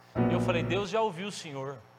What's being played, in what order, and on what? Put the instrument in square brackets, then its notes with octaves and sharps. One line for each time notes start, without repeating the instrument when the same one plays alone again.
[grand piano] A#1 A#2 F#3 B3